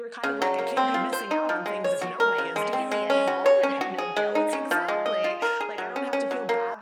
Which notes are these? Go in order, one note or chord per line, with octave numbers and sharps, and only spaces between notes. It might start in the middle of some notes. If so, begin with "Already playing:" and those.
C#3
F#3
A#3
C4
F4
C5
D#4
F3
G#3
C#5
F#4
A#4
C#3
G#3
C4
G#3
C#4
F#4
C#5
C#4
F#4
G#4
G#3
D#4
C#4
F3
G#3
D#5
F4
A#4
G#4
F#3
C#4
C#4
F#3
A#3